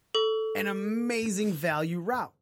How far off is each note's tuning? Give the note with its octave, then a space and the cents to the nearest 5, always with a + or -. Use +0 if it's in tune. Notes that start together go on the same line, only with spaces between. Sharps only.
A4 +0 C#6 +35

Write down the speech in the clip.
an amazing value route.